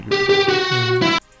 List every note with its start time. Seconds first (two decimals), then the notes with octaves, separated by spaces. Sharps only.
0.12 G4
0.29 G4
0.48 F#4
1.02 E4